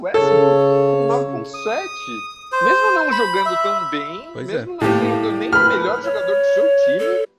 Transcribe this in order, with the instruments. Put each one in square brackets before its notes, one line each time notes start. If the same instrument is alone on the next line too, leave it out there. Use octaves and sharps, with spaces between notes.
[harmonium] C#3 C#5 [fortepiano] A4
[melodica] D#6
C5
B5
E5
[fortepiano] A2 G4 [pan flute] A#3
[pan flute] B4 [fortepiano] B5 F6
[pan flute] C#5
A4